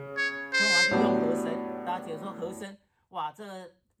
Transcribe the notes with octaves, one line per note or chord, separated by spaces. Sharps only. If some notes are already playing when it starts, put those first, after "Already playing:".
Already playing: C#3
C#5
C5
A2 F#3 B3 D4 G4